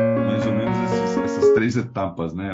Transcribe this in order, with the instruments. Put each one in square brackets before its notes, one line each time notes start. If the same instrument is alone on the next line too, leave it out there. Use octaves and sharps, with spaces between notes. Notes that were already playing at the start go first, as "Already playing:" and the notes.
Already playing: [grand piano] A#2 [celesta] C#5
[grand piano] C#4
A#2
F#3
A#3
C#4
[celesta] G#4